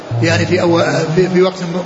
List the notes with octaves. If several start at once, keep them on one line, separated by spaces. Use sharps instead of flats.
A#2
G#2
G#2
A#2
C#3
D#3
F#3